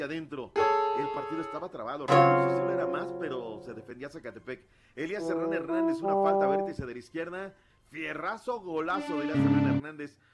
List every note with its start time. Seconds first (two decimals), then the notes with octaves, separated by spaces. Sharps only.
0.56 G#4 A4 C#5
2.08 C#3 F#3 C4 F4 C#5
5.19 E3
5.69 E4
6.04 G3
8.90 D4
9.34 G#2 C#3